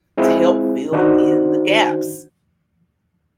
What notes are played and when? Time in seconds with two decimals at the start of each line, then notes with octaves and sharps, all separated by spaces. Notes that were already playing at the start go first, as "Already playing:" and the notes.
0.17 G#3 C4 E4 F4 G#4
0.92 D#3 D4 D#4 F#4 C5